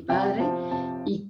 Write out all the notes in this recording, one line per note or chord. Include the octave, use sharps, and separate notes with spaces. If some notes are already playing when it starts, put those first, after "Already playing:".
C3 G5
F3 A5
C3 A5